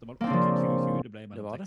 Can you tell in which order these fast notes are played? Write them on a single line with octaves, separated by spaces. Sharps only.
A#3 C4 D4 C#3 F3